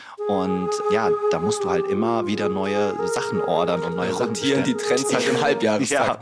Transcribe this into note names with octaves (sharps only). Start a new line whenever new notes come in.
G#4
G4
F4
G#4
G#4
A#4
G#4
A#4
A#4
G#4
A#4
G#4
A#3
A#3